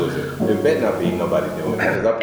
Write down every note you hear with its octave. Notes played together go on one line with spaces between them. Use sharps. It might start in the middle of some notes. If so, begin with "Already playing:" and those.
Already playing: F2 C#3 G#3 B3
G#2 F#3 C#4 F4
F#2 F3 A3
A2 F#3 A3